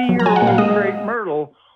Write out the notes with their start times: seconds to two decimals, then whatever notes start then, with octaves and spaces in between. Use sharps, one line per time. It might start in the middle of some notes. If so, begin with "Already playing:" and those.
Already playing: F#5
0.09 F#3
0.19 A#5
0.26 F#3 G#5
0.36 F#5
0.42 A#2
0.47 F5
0.58 G#3 D#5